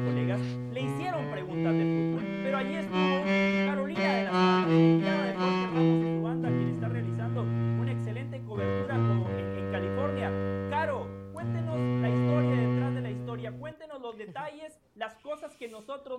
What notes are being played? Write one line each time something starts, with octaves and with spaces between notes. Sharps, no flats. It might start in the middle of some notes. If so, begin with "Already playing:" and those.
Already playing: B2
C#3
D3
E3
G3
F#3
G3
G3
F#3
E3
G3
F#3
E3
B2
A#2
G2
A#2
G2
A#2
B2